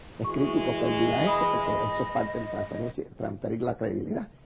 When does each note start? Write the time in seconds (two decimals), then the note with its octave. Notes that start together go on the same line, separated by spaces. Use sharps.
0.24 E3 G#3 F#4 C#6
1.27 D#5 B5 D#6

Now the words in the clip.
Es crítico que él diga eso, porque eso es parte del transferir la credibilidad.